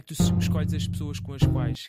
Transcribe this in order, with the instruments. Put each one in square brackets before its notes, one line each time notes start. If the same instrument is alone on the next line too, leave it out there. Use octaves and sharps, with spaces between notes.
[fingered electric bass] E1 G2 F3
A1 F2 C3 D#3